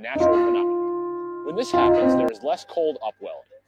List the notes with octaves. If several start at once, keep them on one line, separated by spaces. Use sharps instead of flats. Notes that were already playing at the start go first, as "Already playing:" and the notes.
D#4
F4
F4
D#4
C4